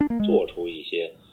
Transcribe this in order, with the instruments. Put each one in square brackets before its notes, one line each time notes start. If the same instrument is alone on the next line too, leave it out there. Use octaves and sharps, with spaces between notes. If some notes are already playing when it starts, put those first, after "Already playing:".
[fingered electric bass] D4
A#3
G#3